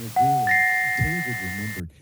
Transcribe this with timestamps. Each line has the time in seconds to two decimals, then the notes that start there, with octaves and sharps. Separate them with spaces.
0.16 F#5
0.47 A6 A#6 C7